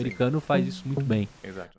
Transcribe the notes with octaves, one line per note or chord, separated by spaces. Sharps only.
C7
F#3
C#3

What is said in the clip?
americano faz isso muito bem, Exato.